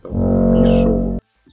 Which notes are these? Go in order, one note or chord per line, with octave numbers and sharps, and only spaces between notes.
F#1